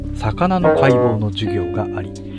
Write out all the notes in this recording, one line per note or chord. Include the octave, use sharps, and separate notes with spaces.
D#3
E2
B2